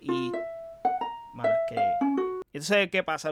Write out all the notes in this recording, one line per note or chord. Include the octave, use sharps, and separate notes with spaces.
F4
E5
F#5
A#5
E5
F5
C#4
F#4